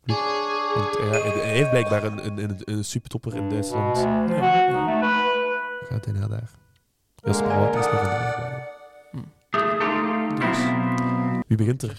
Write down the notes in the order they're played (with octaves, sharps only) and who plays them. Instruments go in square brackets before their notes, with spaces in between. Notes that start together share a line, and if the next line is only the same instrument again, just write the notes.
[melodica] D4 C#5 [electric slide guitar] G#4
[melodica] C#5 G5 [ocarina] D#5 [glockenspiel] D#7
[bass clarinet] G2
B2
D2
F3
F#4
D#4
A3
B4
[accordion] D3 G#3 A#3 [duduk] A#4
[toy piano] D5 G#5
[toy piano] D#4 A4 [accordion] D5 F#5
[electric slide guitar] A3 G#4
A3 D#4 F4 G4 A4
B2 F#3 B3 C4 E4 F4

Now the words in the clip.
ploeg. Want hij, heeft blijkbaar een, een, een, een supertopper in Duitsland. Ja, ja. Gaat hij naar daar. Jasper Wouter is naar Anderlecht, by the way. Dus. Wie begint er?